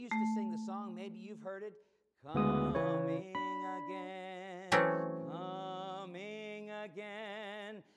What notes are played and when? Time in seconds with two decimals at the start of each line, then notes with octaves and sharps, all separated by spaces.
0.11 A3
2.34 D2 C#3 G#3 B3 D#6
2.75 C#3 E3 B4 C#5
3.35 D4 B5
4.72 E3 F#3 A3 C4 C#4